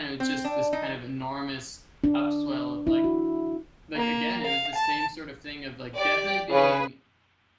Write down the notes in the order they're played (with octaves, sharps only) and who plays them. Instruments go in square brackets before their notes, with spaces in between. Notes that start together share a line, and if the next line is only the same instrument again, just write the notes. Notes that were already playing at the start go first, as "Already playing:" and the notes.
[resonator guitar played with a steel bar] C4
D4
D#4
[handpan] D4
E4
F#4
[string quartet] A#3
F5
A5
[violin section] G4 D5
[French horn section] C#3 [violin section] G#4 B4